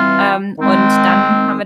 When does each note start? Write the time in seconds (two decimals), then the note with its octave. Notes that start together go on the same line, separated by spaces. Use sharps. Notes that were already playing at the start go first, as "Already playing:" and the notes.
Already playing: E3 G3 C4 F4
0.59 D#3 G#3 C4